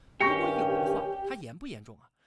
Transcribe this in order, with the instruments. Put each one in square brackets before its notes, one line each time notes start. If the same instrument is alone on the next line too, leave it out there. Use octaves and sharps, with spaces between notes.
[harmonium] G2 D#3 C#4 [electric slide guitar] G4 [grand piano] C#6 A#6 C#7